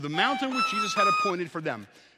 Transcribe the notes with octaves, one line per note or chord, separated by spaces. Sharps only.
G5
E6
D#6